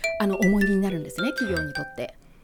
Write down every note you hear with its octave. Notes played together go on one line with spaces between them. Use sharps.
E5 D7
G4
B6
G4 A6
B4
C5 F6
G6
C5
G6
G5 G6